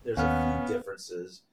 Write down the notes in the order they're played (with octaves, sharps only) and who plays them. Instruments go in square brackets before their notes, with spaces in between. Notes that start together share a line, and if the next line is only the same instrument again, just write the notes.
[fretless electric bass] D#2 [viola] B3 [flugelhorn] C#4 [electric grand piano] F5 F#5 F6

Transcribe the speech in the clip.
There's a few differences.